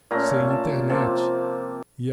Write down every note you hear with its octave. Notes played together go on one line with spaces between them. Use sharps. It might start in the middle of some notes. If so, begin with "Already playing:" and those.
A#2 A3 C#4 A#5
A5
C3 F3 A#3 A5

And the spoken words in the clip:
sem internet. E